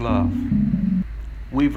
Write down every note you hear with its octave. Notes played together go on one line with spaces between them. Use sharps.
F#2 B3 C#4
D4
B3 C#4
C#3 G#3 A#3
F#3 G#3